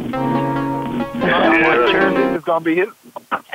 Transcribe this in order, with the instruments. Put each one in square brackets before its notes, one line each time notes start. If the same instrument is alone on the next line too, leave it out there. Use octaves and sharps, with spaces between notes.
[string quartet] C#3 E3 A#3 [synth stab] C4
[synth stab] C#4
C#4
C#4
C4
E4
F4
[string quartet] E3 G3 A#3 F4 [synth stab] E4
[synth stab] C#4
C4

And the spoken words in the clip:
At that I point, think sure. this is going to be his